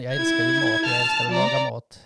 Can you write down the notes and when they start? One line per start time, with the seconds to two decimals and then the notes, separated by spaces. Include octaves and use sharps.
0.12 E4 G#6
0.85 A5 F6
1.31 D5 A#5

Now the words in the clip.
Jag älskar ju mat och jag älskar att Mm. laga mat.